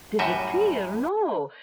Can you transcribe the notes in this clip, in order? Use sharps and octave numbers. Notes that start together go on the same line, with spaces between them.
F#2 A2 G3 F#4 D#5 E5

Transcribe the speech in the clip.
Disappear? No.